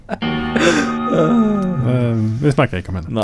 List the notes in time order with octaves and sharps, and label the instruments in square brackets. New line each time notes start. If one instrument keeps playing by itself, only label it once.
[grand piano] D#2 [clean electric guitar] A#3 F#4 [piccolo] D#6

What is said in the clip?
uh, vi snakker ikke om henne.